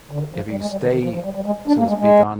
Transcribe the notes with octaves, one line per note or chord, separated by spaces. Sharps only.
D3
D#3
F3
G3
G#3
G3
D#3
D#3
F3
F3
G3
G3
G#3
D4
A#3
G#3
G#3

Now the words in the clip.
if you stay, so to speak, on